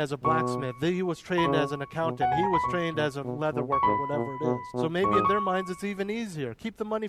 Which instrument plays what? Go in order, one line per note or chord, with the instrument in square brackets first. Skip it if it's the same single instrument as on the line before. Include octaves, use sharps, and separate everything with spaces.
[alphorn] B2 [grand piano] C#6
[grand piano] B5
[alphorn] C#3 [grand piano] C#6
[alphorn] B2
[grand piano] F#5
[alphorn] A#2 [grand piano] G#5
[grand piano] A#5
B5
[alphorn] B2 [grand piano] C#6
[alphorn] A#2
B2
B2
[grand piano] C#6
[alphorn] G#2 [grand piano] B5
[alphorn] A#2
B2
B2
[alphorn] G#2 [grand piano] C#6
[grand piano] D#6
C#6